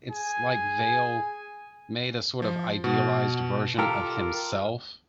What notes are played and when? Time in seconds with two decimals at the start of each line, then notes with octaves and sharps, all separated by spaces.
0.10 G#4 G#5
2.42 F3
2.84 B2 F#4
3.79 F4 G4 A4 A#4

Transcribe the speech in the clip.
it's like Vale made a sort of idealized version of himself